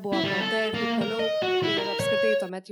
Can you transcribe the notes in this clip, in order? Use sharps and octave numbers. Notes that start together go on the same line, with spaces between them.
E4
G3
A4
A#3
A#4
D#5
F#4
E4
A#4
C#5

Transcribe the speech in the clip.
buvo kalta ir taip toliau. Ir apskritai tuomet